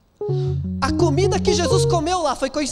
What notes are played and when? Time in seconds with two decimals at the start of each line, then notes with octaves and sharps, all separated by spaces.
0.21 G#4
0.29 C#3 F#4
0.47 F2
0.64 F#3
0.82 F2
0.88 D#4
0.99 C#3 F4
1.17 F2
1.24 F#4
1.35 F#3
1.47 G#4
1.53 F2
1.65 C5
1.71 C#3 A#4
1.89 C#2